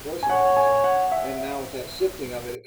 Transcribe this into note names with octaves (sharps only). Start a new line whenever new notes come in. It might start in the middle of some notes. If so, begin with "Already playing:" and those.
G#5
C#5 F#5
G#5
F#5
E5